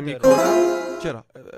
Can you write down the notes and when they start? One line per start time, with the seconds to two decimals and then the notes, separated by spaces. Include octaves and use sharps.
0.24 C4
0.31 G#4
0.38 E4
0.45 F4